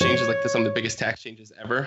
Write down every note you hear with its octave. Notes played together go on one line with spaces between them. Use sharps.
C#5